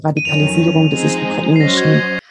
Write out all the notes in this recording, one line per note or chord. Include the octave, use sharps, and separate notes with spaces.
D#7
F2 D#3 F#3 C#4 F7
F3 G#3 C4 D#4 G#4
C7
F#3 C#4 F#4 C5 D#5 A#6
G#6
G#6